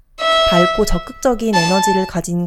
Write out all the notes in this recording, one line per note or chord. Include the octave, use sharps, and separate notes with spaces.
E5
A5